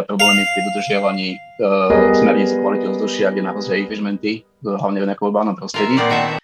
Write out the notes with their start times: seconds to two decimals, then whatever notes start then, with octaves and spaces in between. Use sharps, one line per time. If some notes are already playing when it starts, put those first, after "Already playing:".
0.20 F5
1.90 G3 B3 G#4 A#4 B4 D#5
5.74 F4 A#4 E5
5.97 A#2 B3 C4 F4 D5
6.10 D#3 F#4 E5 A5